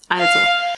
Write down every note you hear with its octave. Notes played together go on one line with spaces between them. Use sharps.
F5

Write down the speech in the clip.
Also,